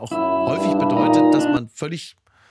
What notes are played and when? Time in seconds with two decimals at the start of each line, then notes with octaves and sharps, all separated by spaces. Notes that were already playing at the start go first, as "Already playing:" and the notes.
0.11 F#2 E4
0.54 G2
0.97 A#2 D#4
1.39 D4